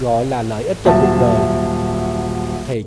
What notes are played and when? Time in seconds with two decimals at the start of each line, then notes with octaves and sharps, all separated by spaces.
0.85 D#1 F#3 E5 A5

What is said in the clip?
gọi là lợi ích cho cuộc đời, thì